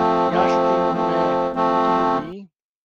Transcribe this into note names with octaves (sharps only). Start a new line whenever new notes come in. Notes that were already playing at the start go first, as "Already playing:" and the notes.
Already playing: F3 A3 C4
F3 A3 C4
F3 A3 C4
F3 A3 C4